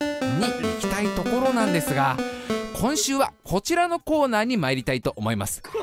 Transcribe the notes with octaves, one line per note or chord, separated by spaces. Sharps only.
D4
C4
B3
A3
G3
G3
B3
C4
C4
D4
C4
B3
A3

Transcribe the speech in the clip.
に行きたいところなんですが今週はこちらのコーナーに参りたいと思います。